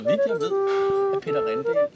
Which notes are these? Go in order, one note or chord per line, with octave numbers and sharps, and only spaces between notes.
D5
C#5
A#4
A4
G4
A4
A#4
D5